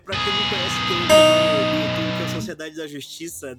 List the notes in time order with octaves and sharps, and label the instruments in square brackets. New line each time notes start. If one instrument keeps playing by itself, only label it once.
[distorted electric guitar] B1 G#4
[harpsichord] D#4